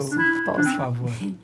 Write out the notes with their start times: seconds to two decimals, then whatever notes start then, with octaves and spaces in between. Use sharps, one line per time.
0.11 D4
0.18 E4
0.57 D4
0.66 C4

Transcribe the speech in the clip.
Posso, Por posso. favor.